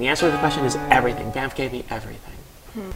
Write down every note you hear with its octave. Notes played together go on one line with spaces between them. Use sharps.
D3 B3 C#4 F#5 D#6 G6